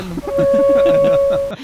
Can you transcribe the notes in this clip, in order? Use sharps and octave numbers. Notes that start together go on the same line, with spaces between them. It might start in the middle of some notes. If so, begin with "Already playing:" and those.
C#5